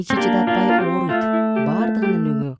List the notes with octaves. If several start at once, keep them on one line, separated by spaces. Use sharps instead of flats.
C4
A#3 D4 G4
A#3 D4 F4
F4
C4 G4
A3 F4
E4
G4
F4
G4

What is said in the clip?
ичи чыдатпай ооруйт бардыгынын өңү